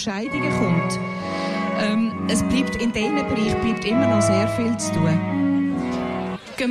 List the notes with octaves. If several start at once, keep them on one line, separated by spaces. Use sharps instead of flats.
E2 B2 F#3 C#5
C#5
F#2 E3 G#3 C#5
F#2 D#3 G#3
B4
F#2 D#3 G#3 G#4
F#4
G#2 E3 G#3 E4
G#2 F#3 D#4
C#4
E2 B2 F#3 B3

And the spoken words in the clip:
Scheidungen kommt. Ähm, es bleibt in diesem Bereich bleibt immer noch sehr viel zu tun. Gehen